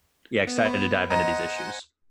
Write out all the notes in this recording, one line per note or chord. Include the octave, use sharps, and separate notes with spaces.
B3
B5
C5 D#5 F#5 G#5 A#5 A#6